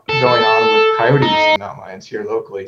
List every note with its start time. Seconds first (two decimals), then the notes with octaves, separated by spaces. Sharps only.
0.09 A4
0.26 A4
1.22 D#4